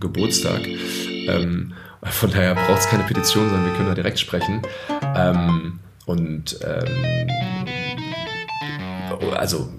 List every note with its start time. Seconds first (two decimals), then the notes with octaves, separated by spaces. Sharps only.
0.17 F#3 A#3 C#4 F4 A4
2.56 A#4 E5 G#5 B5
3.14 A4 G5 D#6
4.41 A5
4.64 C5
4.89 D4
5.02 C#3
5.34 F2
5.49 C6
6.87 C5
7.04 D#5
7.30 F5
7.41 F#3
7.67 B3
7.98 D#4
8.12 E4
8.27 A4
8.49 A5
8.61 D3
8.79 F#2
9.21 F#2